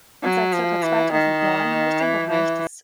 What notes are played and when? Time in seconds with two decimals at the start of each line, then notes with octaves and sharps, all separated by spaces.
0.23 F#3
0.53 F3
0.83 E3
1.12 D#3
2.01 E3
2.31 E3